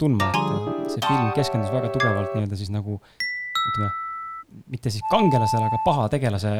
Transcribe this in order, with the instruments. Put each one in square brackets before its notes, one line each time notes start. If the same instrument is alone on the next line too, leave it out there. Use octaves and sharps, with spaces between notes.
[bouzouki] F3 [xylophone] A#5 D6 A#6
[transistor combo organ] D3 F3 G3 [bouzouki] G#4 [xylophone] G#5 A#5 C6
[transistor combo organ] D4 E4 G4
[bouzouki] G3 F#5 A5 [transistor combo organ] G5 C#6 D#6 [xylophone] C6 G7
[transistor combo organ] G4 C#5 E5
[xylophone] D6 G#6 C7
[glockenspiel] B6
E6
[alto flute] A5